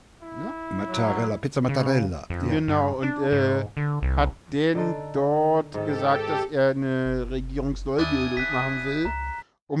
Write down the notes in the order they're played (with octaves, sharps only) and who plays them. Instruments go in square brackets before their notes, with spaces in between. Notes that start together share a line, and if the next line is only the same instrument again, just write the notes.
[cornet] E4
[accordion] F#3
[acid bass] C#3
F2
G2
D4
G#2
D3
C2
[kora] D3 D#4 A4
[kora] G#2 D#3 [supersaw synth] G4 A4
[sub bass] F#1
[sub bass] D#2 [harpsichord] D4 E4 [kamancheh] G#5 D#6
[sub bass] D#1 [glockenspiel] F#6 B6
[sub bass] C#2 [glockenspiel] A#5